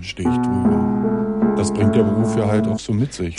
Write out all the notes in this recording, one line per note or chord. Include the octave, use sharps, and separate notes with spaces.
B2
C#2
A3
C#2
A2
A2
A2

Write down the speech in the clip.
Stehe ich drüber. Das bringt der Beruf ja halt auch so mit sich.